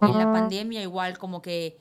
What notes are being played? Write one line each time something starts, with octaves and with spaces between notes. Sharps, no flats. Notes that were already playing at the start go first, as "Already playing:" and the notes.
G#3
B2
A3